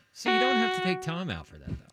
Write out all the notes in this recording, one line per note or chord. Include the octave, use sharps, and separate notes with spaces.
F#4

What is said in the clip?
See, you don't have to take Tom out for that though.